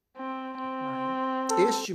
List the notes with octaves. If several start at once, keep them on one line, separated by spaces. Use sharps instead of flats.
C4
C4
A4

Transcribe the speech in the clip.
Maia. este